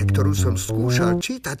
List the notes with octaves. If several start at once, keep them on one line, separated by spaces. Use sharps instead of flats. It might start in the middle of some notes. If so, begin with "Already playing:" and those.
Already playing: G2
F#2
A2
B2
F3